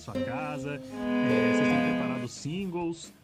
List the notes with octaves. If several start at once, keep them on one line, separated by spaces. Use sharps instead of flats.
C4
G#3 B3
A4 C5
F3